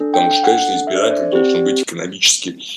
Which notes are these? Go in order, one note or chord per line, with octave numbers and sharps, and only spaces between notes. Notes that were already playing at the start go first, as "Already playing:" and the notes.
Already playing: D4 A4
G5
F#5
E5
D5
C5
D5
C4 G4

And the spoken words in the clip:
потому что, конечно, избиратель должен быть экономически